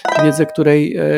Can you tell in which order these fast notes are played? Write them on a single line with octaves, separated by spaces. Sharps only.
F#5 B5 G5 E5 D#5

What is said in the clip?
wiedzę, której